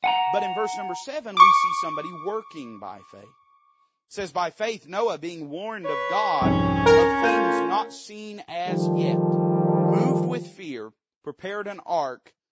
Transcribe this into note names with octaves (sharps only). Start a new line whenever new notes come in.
F#5 G#5 A#5
C#6 D6
B4 C#5
C2 F2 G#2 C#4
A#4
A3 F4 G6 D#7
D#3 F3 G3 A3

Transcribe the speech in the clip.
But in verse number seven, we see somebody working by faith. It says, by faith Noah being warned of God of things not seen as yet, moved with fear, prepared an ark